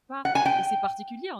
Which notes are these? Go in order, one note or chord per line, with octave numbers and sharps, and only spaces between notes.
F#5
G#5
G5